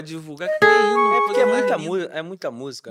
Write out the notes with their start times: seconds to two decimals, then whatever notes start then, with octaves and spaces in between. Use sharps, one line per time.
0.46 D#5
0.62 G#4 A4
0.96 C#6
1.33 B4